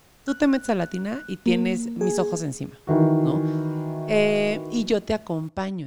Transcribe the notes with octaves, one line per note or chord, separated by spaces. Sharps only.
F#6
A#3
G#4
D#3 E3 F#4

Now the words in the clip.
tú te metes a la tina y tienes mis ojos encima, ¿no? Eh, y yo te acompaño.